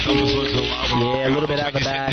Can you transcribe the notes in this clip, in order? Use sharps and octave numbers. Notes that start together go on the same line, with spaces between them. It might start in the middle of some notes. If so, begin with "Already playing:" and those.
D4 G#4 C#5
G#5 B5 C#6